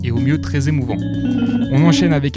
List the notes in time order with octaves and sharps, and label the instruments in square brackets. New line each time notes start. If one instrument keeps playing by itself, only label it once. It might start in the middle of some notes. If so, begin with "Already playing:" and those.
Already playing: [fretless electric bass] F#2 D#3 F#3 A#3
[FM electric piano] C#4
[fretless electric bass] A2 F3 G#3 [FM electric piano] D4
[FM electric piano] C#4
C#4
B3
A#3
B3
C#4
D4
C#4